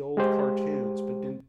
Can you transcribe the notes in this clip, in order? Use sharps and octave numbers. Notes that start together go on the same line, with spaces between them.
G#3 G4 C5